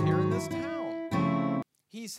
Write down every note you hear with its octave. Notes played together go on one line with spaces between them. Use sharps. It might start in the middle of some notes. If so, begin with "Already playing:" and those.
Already playing: G#2 D#3 F#3
D#4
E4
E4
C#3 F3 A3 C4 E4